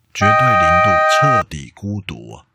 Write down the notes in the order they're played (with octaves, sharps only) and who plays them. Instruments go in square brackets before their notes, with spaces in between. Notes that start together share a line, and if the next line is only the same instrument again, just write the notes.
[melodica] D#5 G5